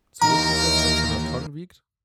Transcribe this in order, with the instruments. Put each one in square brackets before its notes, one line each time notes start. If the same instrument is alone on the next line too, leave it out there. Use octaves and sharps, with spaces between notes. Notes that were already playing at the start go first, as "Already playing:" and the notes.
[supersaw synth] D#2 [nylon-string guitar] E3 D#4 [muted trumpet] A#4 [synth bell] A#5